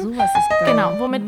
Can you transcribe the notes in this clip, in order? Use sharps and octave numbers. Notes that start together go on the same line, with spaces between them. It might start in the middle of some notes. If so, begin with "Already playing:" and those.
G5
G#5
D#5
D5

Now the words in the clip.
sowas ist geil. Genau, womit Mhm.